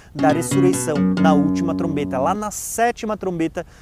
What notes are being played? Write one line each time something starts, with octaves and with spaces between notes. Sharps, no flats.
C#3
B2
C#3
B2
F#2
F#2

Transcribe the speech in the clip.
da ressurreição, na última trombeta, lá na sétima trombeta